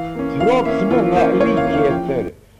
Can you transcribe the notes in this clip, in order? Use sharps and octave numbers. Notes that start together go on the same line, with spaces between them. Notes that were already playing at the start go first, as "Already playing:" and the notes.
Already playing: E3 F5
A#3 C#4
E3 F5
A#3 C#4 E5
E3 F4
A#3 C#4 C5
E3 C#5
F5
A#3 C#4
F5
F3 G5